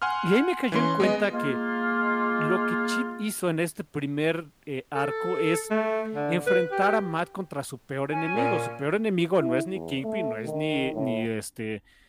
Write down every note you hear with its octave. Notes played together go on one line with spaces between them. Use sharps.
F#5 G#5 C6 F6
E3 C#4 C6
G#3 B3 D#5
G#3 A#3 F4
A4
A3
D3
B4
G4
C#4 G#5
A#2
E4
E2
A3
D#3
A2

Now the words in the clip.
y ahí me cayó en cuenta que lo que Chip hizo en este primer eh, arco es enfrentar a Matt contra su peor enemigo. Su peor enemigo no es ni Kingpin, no es ni, ni este